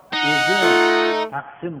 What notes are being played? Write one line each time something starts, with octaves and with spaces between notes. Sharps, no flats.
D#4 F#5
A3 F4